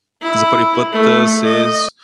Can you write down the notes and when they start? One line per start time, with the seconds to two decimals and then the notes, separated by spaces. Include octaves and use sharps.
0.22 E4
0.92 A3
1.44 D#5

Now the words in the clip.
за първи път се